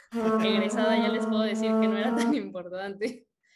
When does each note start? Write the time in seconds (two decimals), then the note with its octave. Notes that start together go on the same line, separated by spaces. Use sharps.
0.13 A#3
0.20 A3
0.40 A3
0.51 G#3
0.72 B3
0.80 A#3
1.04 G#3
1.10 A3
1.55 A3
2.01 A#3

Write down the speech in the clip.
egresada ya les puedo decir que no era tan importante.